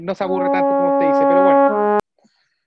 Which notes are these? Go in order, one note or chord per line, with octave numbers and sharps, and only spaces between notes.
C#4
G#3